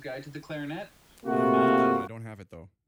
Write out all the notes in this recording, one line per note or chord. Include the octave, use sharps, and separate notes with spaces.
C3 A3 A#3 C4 F4 F#4